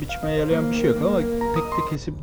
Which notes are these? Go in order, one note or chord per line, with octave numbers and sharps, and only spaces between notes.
F5
D#5
C5
A#3 A#4
D#3
A#3
A#3
A#4 A#5
D#6
D#5
C6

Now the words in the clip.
biçmeye yarayan bir şey yok ama pek de kesip